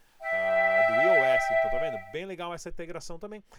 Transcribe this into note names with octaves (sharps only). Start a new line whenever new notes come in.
E5 G5